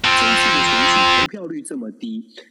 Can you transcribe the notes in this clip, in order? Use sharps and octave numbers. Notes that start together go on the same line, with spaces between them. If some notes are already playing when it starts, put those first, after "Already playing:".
F3 C4